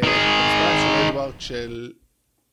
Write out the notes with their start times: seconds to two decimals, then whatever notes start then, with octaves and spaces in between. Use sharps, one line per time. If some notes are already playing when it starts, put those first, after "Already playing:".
0.03 D#3 G#4